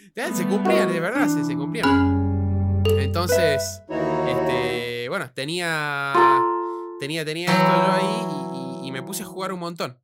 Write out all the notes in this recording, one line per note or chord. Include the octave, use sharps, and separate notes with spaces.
G3 A3 B3
F#4 A#4 D#5
E3 D4
F#1 G3 C#4 G#4 B5 F6 F#6
A4
B4 E5
D#2 E3 D#4 E4 F#4 C#5
F4 A4 A#5
E3 F#3 E4 G5